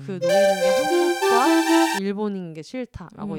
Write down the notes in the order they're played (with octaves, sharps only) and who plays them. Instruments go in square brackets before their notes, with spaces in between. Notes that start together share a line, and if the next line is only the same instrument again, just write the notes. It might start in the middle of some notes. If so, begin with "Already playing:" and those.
[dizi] C5
[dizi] D5 [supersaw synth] G5
[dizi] C5
[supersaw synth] G5
[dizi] F4
[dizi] G4 [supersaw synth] A5
[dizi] E4
[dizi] E4 [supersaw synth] A#5